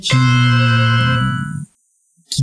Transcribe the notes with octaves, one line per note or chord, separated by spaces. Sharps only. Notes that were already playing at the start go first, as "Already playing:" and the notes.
E4 C5 F#6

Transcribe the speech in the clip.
qui qui